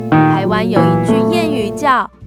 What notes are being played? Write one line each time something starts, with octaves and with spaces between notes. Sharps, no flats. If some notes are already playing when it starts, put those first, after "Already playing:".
Already playing: A#2 A3
A#2 D#3
F#3
A#2 E3
A3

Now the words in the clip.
台湾有一句谚语叫